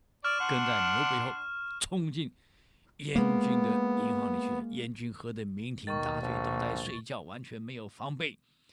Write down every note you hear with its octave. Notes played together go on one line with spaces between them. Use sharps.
D5 C#6 F6 E7
D4 F#5 C6
G#3 A#3 B3
D#2 B2 D#3 C#6 A6
A#1